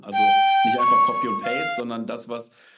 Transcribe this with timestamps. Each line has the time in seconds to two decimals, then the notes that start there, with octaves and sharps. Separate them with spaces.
0.13 G5
0.78 C#6
1.43 F5